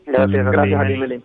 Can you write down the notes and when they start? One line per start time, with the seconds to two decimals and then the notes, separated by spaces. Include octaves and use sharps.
0.18 G2
0.56 G2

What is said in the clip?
Gracias a, gracias a ti, Meli.